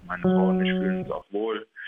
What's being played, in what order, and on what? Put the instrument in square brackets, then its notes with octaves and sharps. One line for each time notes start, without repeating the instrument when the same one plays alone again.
[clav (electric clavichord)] F#3